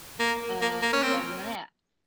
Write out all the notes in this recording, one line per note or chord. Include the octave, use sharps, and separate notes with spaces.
A#3
A#3
A#3
C#4
C4